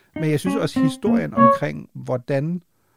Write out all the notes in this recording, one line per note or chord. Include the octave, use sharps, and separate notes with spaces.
D#4
C#4
C4
A#3
A#3 C#5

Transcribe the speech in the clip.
Men jeg synes også, historien omkring, hvordan